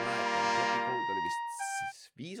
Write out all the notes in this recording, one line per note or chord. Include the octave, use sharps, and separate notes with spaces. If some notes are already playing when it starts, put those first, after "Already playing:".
Already playing: G3 A#3 F4
A#5
G5